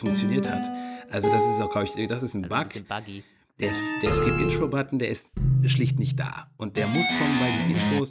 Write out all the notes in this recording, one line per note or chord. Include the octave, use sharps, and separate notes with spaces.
G3
B3
G#4
D#4 A5
D1 B1 F4 G#4 A4 E6
C3 D#3
A#3
F#5
E2
G#2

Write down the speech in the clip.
funktioniert hat. Also das ist auch, glaube ich, das ist ein also Bug. Ein buggy. Der, ja. der Skip-Intro-Button, der ist schlicht nicht da. Und der muss kommen, weil die Intros,